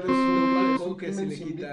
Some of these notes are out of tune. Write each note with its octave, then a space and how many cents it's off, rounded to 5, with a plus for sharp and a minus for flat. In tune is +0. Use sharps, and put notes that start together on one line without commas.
C4 +5